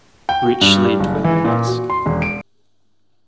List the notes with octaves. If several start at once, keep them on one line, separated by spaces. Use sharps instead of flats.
G5
F#4
G2
G3
F#1
E3
A#2
F#4
C6
E1
D7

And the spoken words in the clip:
richly dwell in us.